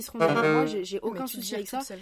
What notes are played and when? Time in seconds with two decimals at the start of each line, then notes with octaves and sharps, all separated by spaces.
0.20 E3
0.28 D3
0.35 A#3
0.42 D#3